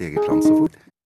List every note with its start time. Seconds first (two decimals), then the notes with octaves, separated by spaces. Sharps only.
0.17 G#4
0.31 D#4
0.45 D#4